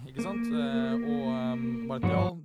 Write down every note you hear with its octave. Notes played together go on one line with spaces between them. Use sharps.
A#3
G2 F3 F#3 F#4 C#5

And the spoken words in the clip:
ikke sant? Eh, og um, Martial